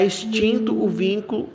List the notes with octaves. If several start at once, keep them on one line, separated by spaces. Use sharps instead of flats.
A3
A4
A3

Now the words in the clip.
extinto o vínculo